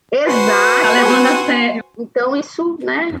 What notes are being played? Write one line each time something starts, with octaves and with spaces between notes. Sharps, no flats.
F#4 B4 C5 G#5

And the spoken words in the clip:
Exato. Está levando a sério. Então, isso, né?